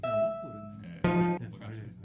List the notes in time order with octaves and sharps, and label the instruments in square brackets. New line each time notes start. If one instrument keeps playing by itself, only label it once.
[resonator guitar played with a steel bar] E5
[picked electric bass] F3 [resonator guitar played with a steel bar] D#4